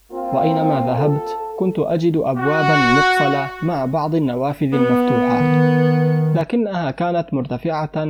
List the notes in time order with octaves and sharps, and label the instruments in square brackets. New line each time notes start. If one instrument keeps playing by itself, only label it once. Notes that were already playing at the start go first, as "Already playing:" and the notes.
[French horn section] A#3 C4 F4
A4
[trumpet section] F#4
[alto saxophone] B3
[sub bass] D#3